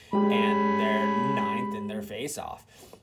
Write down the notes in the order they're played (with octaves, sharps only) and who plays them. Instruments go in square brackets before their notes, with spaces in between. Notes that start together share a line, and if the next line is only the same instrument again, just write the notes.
[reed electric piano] G#3 G4 [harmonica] C#4 B5